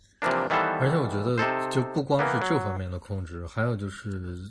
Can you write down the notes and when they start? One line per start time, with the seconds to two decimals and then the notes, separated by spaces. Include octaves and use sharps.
0.22 C3 E3 F3 A#3 D4
0.50 D#3 E3 G3 B3 A4 C5
1.38 C3 D#4 A4 C5
2.19 E3 A#3 B3
2.42 F#3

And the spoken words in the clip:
而且我觉得，就不光是这方面的控制，还有就是